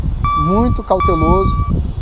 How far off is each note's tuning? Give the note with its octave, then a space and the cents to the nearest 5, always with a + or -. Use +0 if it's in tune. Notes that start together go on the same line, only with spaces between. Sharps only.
D6 -20
D6 -30